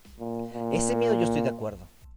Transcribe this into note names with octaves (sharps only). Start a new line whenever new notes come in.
A#2
A#2